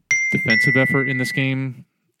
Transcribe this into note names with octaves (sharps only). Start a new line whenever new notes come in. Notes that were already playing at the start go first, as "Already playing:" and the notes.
C7
B6